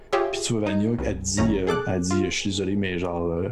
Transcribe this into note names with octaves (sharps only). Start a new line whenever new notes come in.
F4 G4 G#4 C#5 E5
D#4
C2
G#1 F#2 C#4 A#5
G#4 A4 D6 F#6
F4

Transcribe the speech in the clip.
Puis tu vois Vania, elle dit, euh, elle dit je suis désolé mais genre euh,